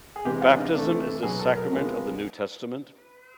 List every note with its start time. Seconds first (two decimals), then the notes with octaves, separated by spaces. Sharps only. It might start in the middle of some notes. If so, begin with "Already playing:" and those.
0.16 G#4
0.25 C3 E3 G#3 G4
0.42 F4
0.52 D4
0.58 D#4
0.74 C3 E3 A3 D4
1.23 B2 F#3 B3 G#4
1.39 A4
1.56 A#4
1.72 C3 F3 G#3 B3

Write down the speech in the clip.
baptism is the sacrament of the New Testament,